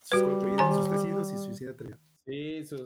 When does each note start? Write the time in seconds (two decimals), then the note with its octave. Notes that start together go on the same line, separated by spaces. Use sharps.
0.12 G3 F#4 B4
0.58 D#3 G#5 A#5